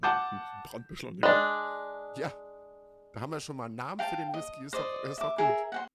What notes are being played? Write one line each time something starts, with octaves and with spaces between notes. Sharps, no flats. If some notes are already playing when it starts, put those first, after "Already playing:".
F#5 A5 D6 G6
G#3 D4
F5 G5 A5
D#5
C5 D5 D#5
E5 D6
G#4 A#4 E5
F#5 G5 C6